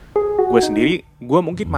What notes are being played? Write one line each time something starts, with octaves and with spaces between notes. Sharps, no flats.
G#4
F#4
D#4